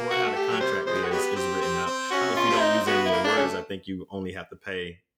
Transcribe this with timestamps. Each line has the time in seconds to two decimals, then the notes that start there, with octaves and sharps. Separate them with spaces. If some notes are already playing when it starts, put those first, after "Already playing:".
Already playing: A#3
0.11 F#4
0.24 A3
0.36 G4
0.50 F#3
0.61 C3 G3 C5
0.86 C3 F3 G#3 C5
1.04 F#4
1.11 F#3 G#3 B3 G4
1.36 C4
1.61 C4
1.86 C4
2.11 C#4 F#4
2.37 F4
2.49 G3 A3 C4
2.57 E4
2.61 D#4
2.86 F#3 G#3 B3 F#4
3.06 E4
3.11 A#3
3.25 A#3 D4
3.36 C#3 F#3 A3 C#4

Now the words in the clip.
word. how the contract is is written up. if Oh. you don't use any of the words, I think you only have to pay